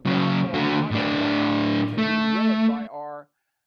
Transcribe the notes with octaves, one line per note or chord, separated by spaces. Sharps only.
C#3 F#3
D3 F#4
A2 D4
A3